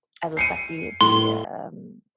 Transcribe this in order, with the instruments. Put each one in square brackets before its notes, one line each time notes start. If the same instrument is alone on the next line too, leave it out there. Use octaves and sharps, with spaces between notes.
[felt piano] C7 C#7 D#7
[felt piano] A2 [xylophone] C6